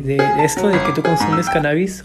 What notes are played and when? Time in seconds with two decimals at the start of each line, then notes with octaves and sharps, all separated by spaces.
0.19 G#4
0.39 A5
0.57 F#3
0.73 G1
0.85 D6
1.05 G#4
1.20 G#2
1.32 E6
1.47 G5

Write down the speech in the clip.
de, de, esto, de que tú consumes cannabis